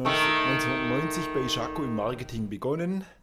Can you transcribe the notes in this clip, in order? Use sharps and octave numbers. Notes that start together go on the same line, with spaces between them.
D#3 A3